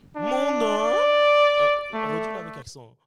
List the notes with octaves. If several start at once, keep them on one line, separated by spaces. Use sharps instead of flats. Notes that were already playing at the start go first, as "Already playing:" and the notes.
D4
D5
A3